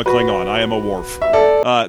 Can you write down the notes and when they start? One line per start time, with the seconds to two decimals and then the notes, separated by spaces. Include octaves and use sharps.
0.06 F#4 B4
1.22 E5
1.33 A4 D5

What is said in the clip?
a Klingon. I am a Worf." Uh,